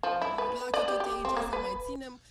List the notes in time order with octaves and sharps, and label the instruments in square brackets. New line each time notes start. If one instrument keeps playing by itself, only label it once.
[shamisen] F3
E4
B4
D5
G4
G4
C4
A#3
B4